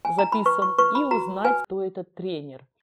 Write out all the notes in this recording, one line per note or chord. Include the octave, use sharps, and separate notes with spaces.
G#5
A#5
B5
B4 C#6
C#6
B4 C#6
B5
F#4 A#5
B4 G#5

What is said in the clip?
записан, и узнать, кто этот тренер.